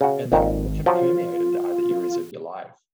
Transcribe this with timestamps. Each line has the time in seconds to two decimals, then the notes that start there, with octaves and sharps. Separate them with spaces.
0.01 C#3 F#4
0.32 G#1 F2 A#2 D#3
0.86 F3 F#3 F4